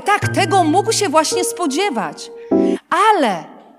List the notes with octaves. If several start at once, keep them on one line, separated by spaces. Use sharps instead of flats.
A#2 G6
A#4
G3 B3 C#4 E4 F#4 G4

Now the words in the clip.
Tak, tego mógł się właśnie spodziewać. Ale